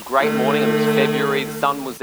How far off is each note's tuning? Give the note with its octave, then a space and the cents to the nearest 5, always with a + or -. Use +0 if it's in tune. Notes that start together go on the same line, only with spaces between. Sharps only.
D#3 -30 A3 +15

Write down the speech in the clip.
a great morning. I think it was February. The sun was